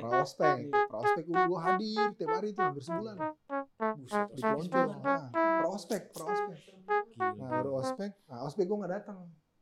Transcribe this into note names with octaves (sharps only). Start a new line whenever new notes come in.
F#4
F#4
G#4
G#4
F#4
F#4
G#4
A4
F#4
E4
D#4
C#4
A3
G#3
A3
C4
C#4
E4
G#4
G#4
F#4
D#4
C4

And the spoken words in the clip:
Pra ospek, Iya. pra ospek dua hadir tiap hari tuh hampir sebulan Buset, di sebulan. Ah, pra ospek, pra ospek. Gila. Nah baru ospek, nah ospek gue nggak datang.